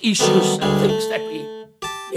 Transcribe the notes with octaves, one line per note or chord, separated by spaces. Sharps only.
D#3 F#3 G3 A3 B3 C4
D2 G2 G3 G#3 C4
A3
G4 A5